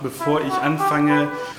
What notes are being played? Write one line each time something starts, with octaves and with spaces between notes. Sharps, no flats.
E4
F#4
G4
B4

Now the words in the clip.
bevor ich anfange,